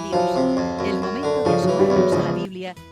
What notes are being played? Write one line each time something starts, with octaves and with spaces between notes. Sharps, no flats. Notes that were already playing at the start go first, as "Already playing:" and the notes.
Already playing: E3
F3 F#3
C3
F2
F#2
F#2
D3
C#3 F3
F#3
E3
G3
E2
F#3
C#2 F3